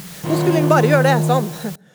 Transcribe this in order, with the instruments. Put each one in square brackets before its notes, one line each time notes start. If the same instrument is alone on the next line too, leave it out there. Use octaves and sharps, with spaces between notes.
[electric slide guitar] D#3 F4 A#4 C#5